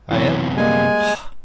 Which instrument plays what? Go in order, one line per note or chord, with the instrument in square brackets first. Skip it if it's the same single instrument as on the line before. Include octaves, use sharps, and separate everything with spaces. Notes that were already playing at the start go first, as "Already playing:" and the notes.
[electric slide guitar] F#2 C3 B3 [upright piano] E3 C#5
[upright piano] G3 A#3 [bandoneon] G#3 G#5